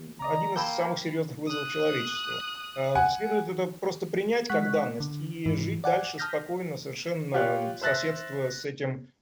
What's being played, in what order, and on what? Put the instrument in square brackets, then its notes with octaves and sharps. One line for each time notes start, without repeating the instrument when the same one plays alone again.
[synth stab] C#2 D5 D#5 [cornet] A#5
[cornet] A#3 [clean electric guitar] G5 A5 B5 [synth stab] E6 G6
[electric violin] D#6 F#6
[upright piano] F#5 G#5
[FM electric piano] G#3 F#5 C#6 F#6 B6
D3
G#2 E3 E4
D5 F#5 G#5
A5 D#6 F6 G6 A#6 B6
[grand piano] F4 G4 C#5 F#6
C5 E5 F#6 A6 A#6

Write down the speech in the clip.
один из самых серьезных вызовов человечеству. Э, следует это просто принять как данность и жить дальше спокойно, совершенно соседствуя с этим